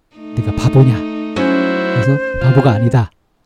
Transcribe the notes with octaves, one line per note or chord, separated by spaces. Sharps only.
A3 D#4
F#3 C#4 E4 C5
C4 F4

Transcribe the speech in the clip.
네가 바보냐 해서 바보가 아니다